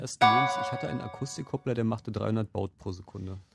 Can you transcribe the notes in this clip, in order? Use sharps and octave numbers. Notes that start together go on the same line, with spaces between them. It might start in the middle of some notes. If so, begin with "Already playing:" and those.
C#5 F#5 B5 D6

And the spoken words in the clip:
ersten Modems. Ich hatte einen Akustikkoppler, der machte 300 Baut pro Sekunde.